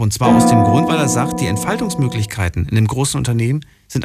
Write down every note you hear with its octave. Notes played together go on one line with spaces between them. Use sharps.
F3 A#3 B3 D#4 F4